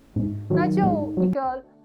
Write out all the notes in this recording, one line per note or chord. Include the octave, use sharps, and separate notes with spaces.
G#2
D#3 F#3
G#2
F#3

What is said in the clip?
那就一个